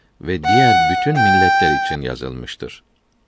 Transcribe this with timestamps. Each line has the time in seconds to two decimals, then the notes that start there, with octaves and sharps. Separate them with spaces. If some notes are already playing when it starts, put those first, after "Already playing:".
0.45 F#5
1.16 G5